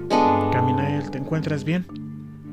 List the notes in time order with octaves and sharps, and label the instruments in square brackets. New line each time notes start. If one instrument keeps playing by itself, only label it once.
[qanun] G#3 B3 D4 A4